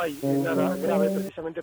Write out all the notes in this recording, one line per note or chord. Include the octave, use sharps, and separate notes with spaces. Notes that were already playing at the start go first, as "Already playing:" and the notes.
C#3
F#3
G3